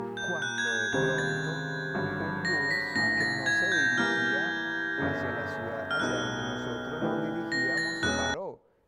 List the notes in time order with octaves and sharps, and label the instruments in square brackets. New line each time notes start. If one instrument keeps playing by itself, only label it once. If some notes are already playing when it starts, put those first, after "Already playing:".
Already playing: [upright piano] A#2 G3 A#3
[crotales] G6
F#6
G#6
G6
[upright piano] C#2 C3 D#3 G3 C4 [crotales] G#6
[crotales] A6
[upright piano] G#1 G2 D3 F#3
[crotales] A#6
B6
[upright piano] A#1 A2 E3 [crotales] A#6
[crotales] A6
G#6
G6
[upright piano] E3 G3 A#3 [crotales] F6
[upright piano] G1 F#2 C#3
[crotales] F6
[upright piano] B1 B2 G3 B3 D#4 [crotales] F#6
[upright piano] E3 A3 D4 G4 B4
[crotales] A#6
A6
[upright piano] E1 E2 B2 G#3 C#4 [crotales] F#6